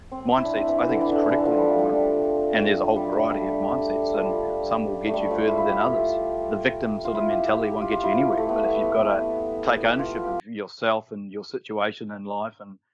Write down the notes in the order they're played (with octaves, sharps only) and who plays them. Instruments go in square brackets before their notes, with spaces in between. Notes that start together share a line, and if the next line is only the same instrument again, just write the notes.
[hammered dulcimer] C4
E4
D4
C4
E3
E3
D3
E3
D3
E3
D3
F3
G3
A3
G3
F3
G3
A3
G3
F3
G3
A3
G3
F3
E4
E4
G4
F4
F4
E4
G4
G4
G4
F4
F4
E4
C4
A3
B3
B3
B3
B3
G4
F4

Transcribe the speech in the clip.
mindsets, I think it's critically important. And there's a whole variety of mindsets, and some will get you further than others. The victim sort of mentality won't get you anywhere. But if you've got a take ownership of yourself and your situation in life and